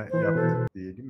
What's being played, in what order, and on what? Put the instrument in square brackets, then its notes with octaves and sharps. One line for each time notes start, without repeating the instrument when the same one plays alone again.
[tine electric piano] E3 [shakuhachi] C5
[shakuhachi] B4
[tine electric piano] B2 [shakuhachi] A4